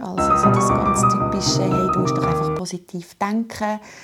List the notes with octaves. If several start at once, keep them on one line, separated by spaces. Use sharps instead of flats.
C#2 E6
D#6
B2 G3 D#6
C#6
C#2 D6
D6
B2 G3
D#6
C#2
C3 D#3
C#2 E6
D#6
C3 D#3
D6
D#2 D6